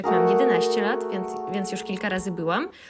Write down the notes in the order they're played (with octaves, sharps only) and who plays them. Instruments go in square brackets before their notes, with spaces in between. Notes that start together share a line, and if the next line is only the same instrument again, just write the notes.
[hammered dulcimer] A3 F#4 G#4 A#4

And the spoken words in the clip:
jak miałam 11 lat, więc, więc już kilka razy byłam.